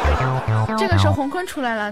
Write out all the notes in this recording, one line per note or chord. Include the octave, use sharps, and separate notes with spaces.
D2
C3
A2
A3
G2